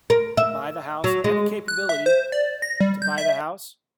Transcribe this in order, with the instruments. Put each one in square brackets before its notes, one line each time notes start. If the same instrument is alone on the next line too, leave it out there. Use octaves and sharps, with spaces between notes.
[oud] A#4
E5
F#3
G#3
[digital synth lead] F#6
E5
C5
D5
A#6
G3
G6
E5